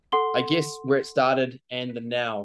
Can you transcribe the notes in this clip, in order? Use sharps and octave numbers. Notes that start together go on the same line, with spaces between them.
A4 F#5 C6 G7